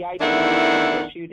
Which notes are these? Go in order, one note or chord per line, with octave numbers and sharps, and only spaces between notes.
E2 D#3 A3 D4 E4 F#5